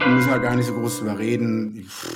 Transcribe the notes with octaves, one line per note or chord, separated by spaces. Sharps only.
D4 B4 C5 F5 B5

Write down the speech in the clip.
Müssen wir gar nicht so groß drüber reden.